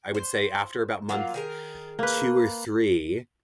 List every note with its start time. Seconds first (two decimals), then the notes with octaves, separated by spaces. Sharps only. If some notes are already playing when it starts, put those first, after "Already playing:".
0.15 C5
1.09 F#3 A#3 F4
1.34 D#3 G#4 A#4
1.99 A#3 B4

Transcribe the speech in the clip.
I would say after about month two or three,